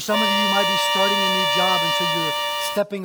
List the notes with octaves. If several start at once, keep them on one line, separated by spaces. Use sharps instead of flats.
D5 A#5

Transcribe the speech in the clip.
some of you, you might be starting a new job and so you're stepping